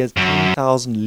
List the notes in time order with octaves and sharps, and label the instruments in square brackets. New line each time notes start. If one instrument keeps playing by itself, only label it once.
[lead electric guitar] F#2